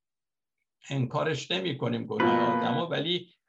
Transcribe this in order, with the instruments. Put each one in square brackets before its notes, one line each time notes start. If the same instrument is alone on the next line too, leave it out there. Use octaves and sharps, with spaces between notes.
[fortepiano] B2 F3 [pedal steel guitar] A#3 B4